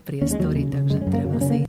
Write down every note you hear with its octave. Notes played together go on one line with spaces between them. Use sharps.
D#2 C#4
G#3
D#2 F#3
C#3
C#3
F#2 G#3
C#4
F#2
A#3
C#3 F#3
A#3
C#3 C#4
A#3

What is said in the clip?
priestory, takže treba si ich